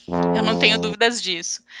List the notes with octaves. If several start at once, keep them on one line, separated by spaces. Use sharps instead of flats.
F2
F2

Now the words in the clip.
Eu não tenho dúvidas disso.